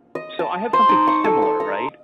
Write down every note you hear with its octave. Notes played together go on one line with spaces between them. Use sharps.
D#5
A5
C5
D#4
C#6
A4
C6
A#5